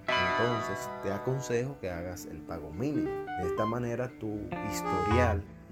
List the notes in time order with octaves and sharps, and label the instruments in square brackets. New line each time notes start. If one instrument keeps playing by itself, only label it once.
[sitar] B2 [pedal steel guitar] E5 B5
[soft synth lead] D#4
G4
F#5
G4
C6
[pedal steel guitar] F3 D4
[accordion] G#4
[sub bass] F2 [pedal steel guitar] F#4 B5 C#6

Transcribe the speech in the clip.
entonces te aconsejo que hagas el pago mínimo. De esta manera tu historial